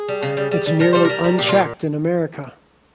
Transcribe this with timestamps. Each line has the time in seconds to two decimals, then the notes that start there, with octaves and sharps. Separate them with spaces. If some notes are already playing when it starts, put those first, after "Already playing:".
Already playing: G#4
0.08 G3
0.23 C#3
0.37 G3
0.51 G3
0.66 G3
0.80 G3 A#4
0.93 G3 C5
1.05 G3 A#4
1.24 G3
1.38 A#2 G4
1.49 A#2 F4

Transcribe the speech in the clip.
It's nearly unchecked in America.